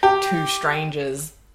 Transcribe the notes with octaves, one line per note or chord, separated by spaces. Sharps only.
G4